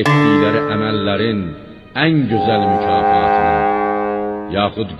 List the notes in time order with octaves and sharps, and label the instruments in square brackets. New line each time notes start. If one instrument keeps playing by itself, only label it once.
[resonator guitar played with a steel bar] D3
[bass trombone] G#2 [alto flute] G5